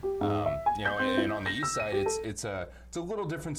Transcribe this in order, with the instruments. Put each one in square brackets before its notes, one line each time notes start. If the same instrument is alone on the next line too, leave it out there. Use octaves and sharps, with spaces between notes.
[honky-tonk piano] G4
G#2
E5
G#5
G6
C4
E4
A#6
E6
D#7
G4
A4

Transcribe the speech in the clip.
Um, you know, and on the east side, it's it's a it's a little different